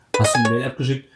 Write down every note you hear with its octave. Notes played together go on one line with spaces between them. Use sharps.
B4
D#5
G#5
C#5